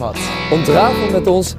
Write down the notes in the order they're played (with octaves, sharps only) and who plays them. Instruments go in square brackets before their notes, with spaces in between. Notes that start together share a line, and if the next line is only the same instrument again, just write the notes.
[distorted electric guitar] F#3 B3
[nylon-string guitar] D2 A4